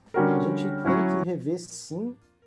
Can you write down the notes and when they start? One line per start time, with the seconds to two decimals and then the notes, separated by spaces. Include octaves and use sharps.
0.14 D3 G3 C#4 F#4 A#4
0.85 F#3 C#4 E4